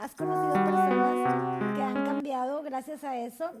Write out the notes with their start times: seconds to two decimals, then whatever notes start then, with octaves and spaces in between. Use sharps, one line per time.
0.20 D#3 F#4
0.55 G3
0.91 B3
1.25 C3
1.61 G#3
1.96 C#4